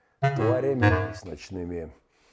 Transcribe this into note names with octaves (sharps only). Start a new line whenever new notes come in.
C#3
A2
G#2
F#2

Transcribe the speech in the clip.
тварями, с ночными